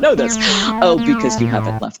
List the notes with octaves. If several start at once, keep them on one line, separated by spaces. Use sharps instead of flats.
A#3
A3
G3
A3
A#3
A#3
A3
A#2
A2